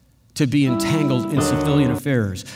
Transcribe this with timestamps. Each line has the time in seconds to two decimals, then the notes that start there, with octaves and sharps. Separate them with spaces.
0.64 G3 E4
1.37 D#2 D3 F#3 D#5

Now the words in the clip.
to be entangled in civilian affairs.